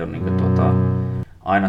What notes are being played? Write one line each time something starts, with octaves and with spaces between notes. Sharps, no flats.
F#2 B2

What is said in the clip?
ole niin tuota, aina